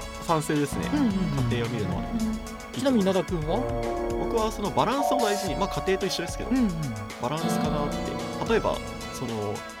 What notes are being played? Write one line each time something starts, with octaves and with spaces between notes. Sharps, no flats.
A#1
F1
G#3
A#2
C#3
F3
A#3
A3
A#2
D#2 G#2 A#3 F4
C#5 D5 F5 F#5 A#5
A2 D3 E3 F3 A#3 B3